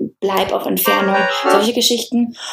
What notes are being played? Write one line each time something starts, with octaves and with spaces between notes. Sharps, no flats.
C5 A#5 C6 D6
A#4 C#5
B4 C#5 G5 A#5
G#4 E6
C#4 D4 F#4 G4 A4 F6